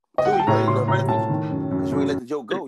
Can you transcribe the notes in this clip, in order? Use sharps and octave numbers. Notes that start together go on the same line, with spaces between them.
D#5
F#5
G5
A5
A2 A#5
A2 C6
A2 A#5
A2 A5
D#3
F#2
F#2
F#2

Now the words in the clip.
dude, you really want to fight me? Because you ain't let the joke go.